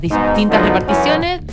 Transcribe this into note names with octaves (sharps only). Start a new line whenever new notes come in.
G#2 B2 D#4
D3 F3 F#3 G#3 B3 D#4
F#2 E3 C#4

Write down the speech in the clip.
distintas reparticiones,